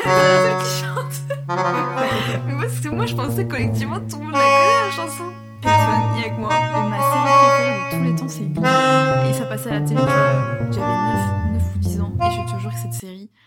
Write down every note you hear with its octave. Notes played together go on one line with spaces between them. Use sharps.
C#3 F#3
D3
C#3
F3
F#3
F3
B3
C4
A#2
B2
A#2
A#2
A#2
A2
C#4
G#2 D#4
A2 D4
A#2
A2
A#2
A#2
B2 D#4
D4
C#4
D4
C#4
E3
D#3
D3
E3
D#3 C4
D3
C3
D3
C3 C4
C#3 C#4
C3
A#2
A#2
A#2 D4
G2
E2
F2
F#2
F2
G2
B2
A#2 F4